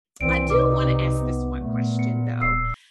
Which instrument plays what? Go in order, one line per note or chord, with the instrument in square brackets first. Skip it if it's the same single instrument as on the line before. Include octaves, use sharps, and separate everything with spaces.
[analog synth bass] C2 [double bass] E3 C4 [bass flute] D5 [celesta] D7
[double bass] C3 D#4 [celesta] B4 D6
[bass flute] B3
[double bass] A#2 [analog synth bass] A3
[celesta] C#7
[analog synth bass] D1 [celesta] E6 C7